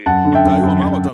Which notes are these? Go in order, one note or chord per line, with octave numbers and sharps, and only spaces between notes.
F#2 F#5 A5
D3
E5 G5
F#2
F#2
F#2